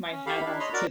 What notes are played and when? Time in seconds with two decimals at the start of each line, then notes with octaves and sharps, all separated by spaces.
0.12 C#4
0.26 G4 A4 F5 B5
0.46 D4 E4
0.60 C#5 D#5 B5 C6
0.73 F#4 A#4 D5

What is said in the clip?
my hat off to